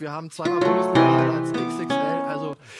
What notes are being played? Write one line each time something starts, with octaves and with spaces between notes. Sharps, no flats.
F4
F#3 A3
C3 E3 D#5 C6
B4
B3 D6
C#4